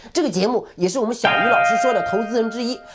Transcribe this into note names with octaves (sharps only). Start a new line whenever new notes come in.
D#5 F5 G5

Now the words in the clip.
这个节目也是我们小鱼老师说的投资人之一。